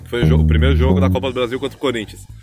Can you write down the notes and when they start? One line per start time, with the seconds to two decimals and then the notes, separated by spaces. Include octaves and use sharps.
0.22 D#2
0.89 F#2